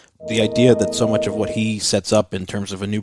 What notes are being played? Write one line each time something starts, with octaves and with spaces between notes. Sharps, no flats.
E2 A3 A#4 D#5